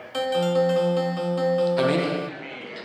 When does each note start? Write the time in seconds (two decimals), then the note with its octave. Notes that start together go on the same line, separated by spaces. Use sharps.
0.15 C4 G5
0.32 F3 G5
0.42 F5
0.55 C4
0.69 C5
0.76 F3
0.97 C4
1.17 F3
1.38 C4
1.58 F3
1.79 D3
1.98 D3